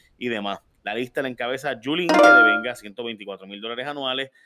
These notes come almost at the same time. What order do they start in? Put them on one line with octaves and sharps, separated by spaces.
D#4 F4 D5 F5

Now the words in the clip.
y demás. La lista la encabeza Julín, que devenga 124 mil dólares anuales.